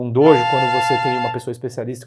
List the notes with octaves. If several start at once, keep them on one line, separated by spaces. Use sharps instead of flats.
F5 A5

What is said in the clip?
um dojo quando você tem uma pessoa especialista